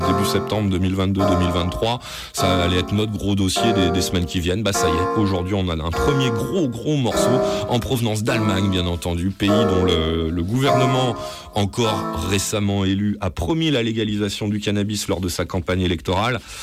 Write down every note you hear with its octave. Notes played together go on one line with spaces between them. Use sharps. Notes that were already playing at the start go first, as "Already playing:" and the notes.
C3 F3 A3 C4
D3 F3 G#3 C4
C#3 F#3 A3 C4
A#2 G3 A#3
F3 A#3 C#4 F4
F3 A#3 C#4
G#2 E3 G3 B3 D4
A2 E3 A3
D#2 D#3 F#3 A3
C#3 F3 G#3 B3
E3 A3 C4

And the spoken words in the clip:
début septembre 2022-2023. Ça allait être notre gros dossier des, des semaines qui viennent. Bah ça y est, aujourd'hui, on a un premier gros, gros morceau en provenance d'Allemagne, bien entendu, pays dont le, gouvernement, encore récemment élu, a promis la légalisation du cannabis lors de sa campagne électorale